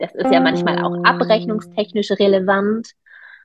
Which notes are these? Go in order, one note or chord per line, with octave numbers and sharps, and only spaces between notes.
C4
F3